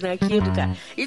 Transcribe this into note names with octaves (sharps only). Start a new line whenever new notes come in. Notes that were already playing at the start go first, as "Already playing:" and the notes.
G3
G#3
F#2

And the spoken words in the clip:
né, aquilo, cara. E